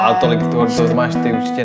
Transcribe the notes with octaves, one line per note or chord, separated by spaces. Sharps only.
E3
B3
B3
E3
E3
B3
B3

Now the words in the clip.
a, a tolik, to, to, to máš ty určitě